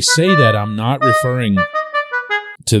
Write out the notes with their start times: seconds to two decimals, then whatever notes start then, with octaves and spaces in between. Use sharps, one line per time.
0.09 B4
0.27 D5
1.02 D#5
1.57 D5
1.74 D#5
1.94 D5
2.12 B4
2.30 G#4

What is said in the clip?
say that, I'm not referring to